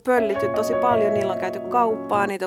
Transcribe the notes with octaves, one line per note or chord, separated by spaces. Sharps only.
C#4 E5
C#5
A#2
D#5
F#3
C#5
A#2 E5
A#2
F#3
F#3
C#4
A#2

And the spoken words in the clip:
pöllitty tosi paljon, niillä on käyty kauppaa, niitä